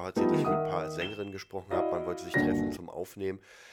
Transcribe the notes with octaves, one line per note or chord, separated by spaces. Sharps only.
F3 G3 A3 B3 D#4
D#3 E5 F#5 D#6
E7 G7
E4 F#4 D5 D#5 F5
G1 D#2 D3 F#4 D5 A#6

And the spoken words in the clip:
auch erzählt, dass ich Mhm. mit ein paar Sängerinnen gesprochen habe. Man wollte sich treffen zum Aufnehmen.